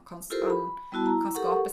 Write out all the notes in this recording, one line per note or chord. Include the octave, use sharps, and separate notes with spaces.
E4 F4 G4 A4 A#4 C5
B5
G3 B3 E4 F#4 A5
E4 A#5
G4 A4 A#4 F#5 C#6